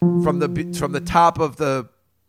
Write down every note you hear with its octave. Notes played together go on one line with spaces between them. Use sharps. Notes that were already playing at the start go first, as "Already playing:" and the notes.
F3